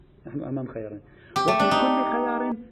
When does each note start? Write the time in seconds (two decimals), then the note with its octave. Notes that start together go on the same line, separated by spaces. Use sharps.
1.36 G4
1.48 A3
1.60 D4
1.71 D#4